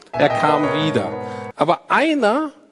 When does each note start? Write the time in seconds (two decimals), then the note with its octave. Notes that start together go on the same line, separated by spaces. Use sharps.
0.13 B2 E5 G#5
0.30 B2 D#5 G5
0.47 A#3 B4 D#5
0.63 B2 A#4 C#5
0.80 G#2
0.95 G#2
1.12 B3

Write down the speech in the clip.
Er kam wieder. Aber einer,